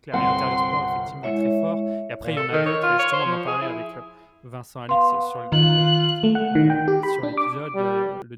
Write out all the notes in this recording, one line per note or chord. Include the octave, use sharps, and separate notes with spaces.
G1 C2 C4 F#5 C6
G#3 E4 C#5 E5
A#2
A4
D#3
C#5
F4
C#5
C5
F3
G#4
E4
B3 F5 C6
D#3 F4 F#6
A3
F#5
D#3
G5
G4
B5
D4
D6
G3